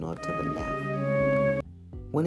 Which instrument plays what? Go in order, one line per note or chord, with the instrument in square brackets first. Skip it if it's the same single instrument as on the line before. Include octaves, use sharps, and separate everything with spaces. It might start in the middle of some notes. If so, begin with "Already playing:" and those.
[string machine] D#3 A#3 C#4 G#4 C#5 [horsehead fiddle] D#5
[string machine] C#3 G3 C#4 G4 [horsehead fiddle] D#5
[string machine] C#3 G#3 C4 D#4 [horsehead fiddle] C#5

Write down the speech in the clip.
nor to the left. When